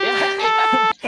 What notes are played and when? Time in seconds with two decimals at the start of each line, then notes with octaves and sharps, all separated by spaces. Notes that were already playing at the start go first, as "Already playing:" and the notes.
Already playing: G4
0.40 A4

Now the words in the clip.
Ja.